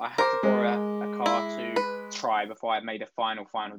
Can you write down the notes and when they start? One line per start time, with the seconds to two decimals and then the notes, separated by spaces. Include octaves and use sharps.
0.18 A#4 C5 D6
0.43 G#3
1.26 E4
1.76 B4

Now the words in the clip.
I had to borrow a, a car to try before I made a final, final